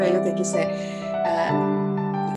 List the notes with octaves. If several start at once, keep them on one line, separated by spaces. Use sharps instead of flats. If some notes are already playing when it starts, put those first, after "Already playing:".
Already playing: E3 G3 C4 D5 E5 F#5
D5
E5
F#5
A5
B5
D3 G3 D4 A5
A5
G5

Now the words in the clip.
ja jotenkin se, ää,